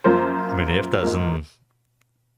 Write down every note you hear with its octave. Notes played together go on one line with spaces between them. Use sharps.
F#2 F3 A#3 F4 C5
G#2 F3 A#3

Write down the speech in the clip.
Men efter sådan